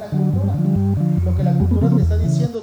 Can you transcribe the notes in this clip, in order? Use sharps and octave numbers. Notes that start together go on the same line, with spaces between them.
D3 F#3
G2 F#3
G3
D3 F3
G3
G2
D3 F3
F2
C#3 F3
F2 F#3 G#3
A3 B3
C#3 F3 A#3 C4
A#3 C4
E2
C#3 E3